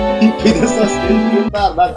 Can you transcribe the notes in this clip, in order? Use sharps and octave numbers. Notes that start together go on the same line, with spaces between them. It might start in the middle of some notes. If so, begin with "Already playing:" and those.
Already playing: G#3 F#4 A4 C#5 F#5
C4
D4
D4
B3 G4 B4 E5 G#5
A3
A#3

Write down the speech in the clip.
E fez essa série de retardado.